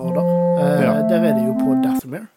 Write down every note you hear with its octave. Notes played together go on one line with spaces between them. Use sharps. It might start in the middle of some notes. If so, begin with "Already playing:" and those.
F3
A3
C4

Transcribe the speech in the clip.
Order Uh, ja. Der er det jo på Dathomir,